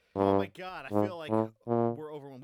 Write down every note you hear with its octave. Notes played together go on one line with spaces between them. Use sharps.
G2
G#2
A2
A#2